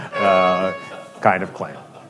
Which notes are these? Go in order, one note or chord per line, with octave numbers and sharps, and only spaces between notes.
C#5